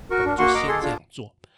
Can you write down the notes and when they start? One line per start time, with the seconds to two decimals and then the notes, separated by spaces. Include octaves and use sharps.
0.11 F#4 A#4 C#6
0.25 D4
0.39 A#3 F#4 F#5 C6 C#6
0.54 D#5 A#5 D6
0.68 G#4 A4 C6
0.83 D4 F4